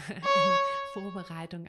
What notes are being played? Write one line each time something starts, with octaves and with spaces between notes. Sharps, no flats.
C#5